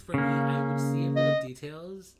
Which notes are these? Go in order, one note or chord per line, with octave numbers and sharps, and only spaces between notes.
C#3 A#3 C#4
D#5